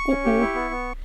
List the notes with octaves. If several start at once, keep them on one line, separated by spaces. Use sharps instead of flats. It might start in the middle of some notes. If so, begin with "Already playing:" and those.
Already playing: C#6
C#4
G4
E4
B3
B3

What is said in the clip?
Oh, oh.